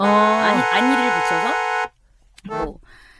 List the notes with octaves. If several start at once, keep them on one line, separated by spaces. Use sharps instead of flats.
A4 B4 F#5 G#5 A#5 C6
D#3 A3 A4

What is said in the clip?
어. 아니, 안일이를 붙여서 뭐,